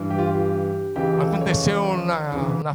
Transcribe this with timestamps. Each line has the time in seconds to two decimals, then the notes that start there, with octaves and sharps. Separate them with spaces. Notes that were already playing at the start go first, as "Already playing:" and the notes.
Already playing: G2 E3
0.10 G4
0.18 F4
0.28 G4
0.96 C#2 C#3 E3 G4
1.19 A4
1.41 C#5
2.32 D2 C#3 E3